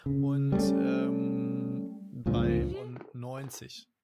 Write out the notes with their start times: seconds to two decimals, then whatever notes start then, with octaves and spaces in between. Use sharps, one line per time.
0.06 C#3
0.52 G3 A3 B3 C#4
2.26 C#2 G2 A#2 F3